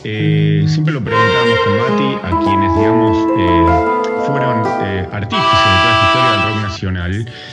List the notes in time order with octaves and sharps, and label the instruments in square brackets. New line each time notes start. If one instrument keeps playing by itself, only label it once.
[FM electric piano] D#3
[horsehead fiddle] A#4 C5
G#3
[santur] E4
G#5
A3
E5
C5
E4
F5
B3
F5
D#5
D#5
G4
[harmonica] E4 G4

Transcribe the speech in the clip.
eh, siempre lo preguntábamos con Mati, a quienes, digamos, eh, fueron eh, artífices de toda esta historia del rock nacional.